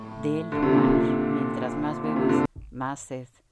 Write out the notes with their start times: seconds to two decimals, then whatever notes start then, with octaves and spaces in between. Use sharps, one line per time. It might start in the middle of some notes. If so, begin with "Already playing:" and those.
Already playing: A2
0.52 D3
0.62 C3
0.73 A#2
0.84 C3
2.04 A#2
2.16 C3
2.29 D3